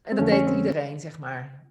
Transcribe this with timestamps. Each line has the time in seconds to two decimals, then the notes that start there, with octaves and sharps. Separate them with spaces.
0.12 C4
0.19 F2 D3 F3 A3 C#4
0.32 C#4
0.47 C4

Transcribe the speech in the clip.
En dat deed iedereen, zeg maar.